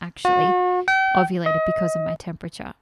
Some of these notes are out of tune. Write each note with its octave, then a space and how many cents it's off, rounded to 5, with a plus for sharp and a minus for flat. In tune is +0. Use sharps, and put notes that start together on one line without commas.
F#4 -40
G5 -40
D#5 +30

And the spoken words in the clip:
actually ovulated because of my temperature.